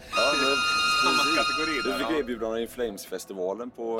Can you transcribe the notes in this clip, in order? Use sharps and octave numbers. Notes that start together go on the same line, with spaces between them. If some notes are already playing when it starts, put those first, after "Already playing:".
D#6 F6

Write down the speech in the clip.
Ja, men samma precis. kategori där, Vi fick ja. erbjudande i Flames-festivalen på...